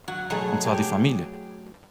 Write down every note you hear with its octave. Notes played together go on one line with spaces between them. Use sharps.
F#3 F#4
B2 F#3 A3 G#4
G4 G#4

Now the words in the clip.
Und zwar die Familie.